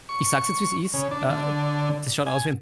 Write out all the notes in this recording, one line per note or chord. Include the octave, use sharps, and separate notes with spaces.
C#6
C#3
D4
D3
G#5